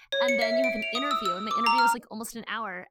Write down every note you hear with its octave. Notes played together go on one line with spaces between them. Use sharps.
C#5
C#7
E5
D7
F7
D#6
E6
E6
D6
A#5
F6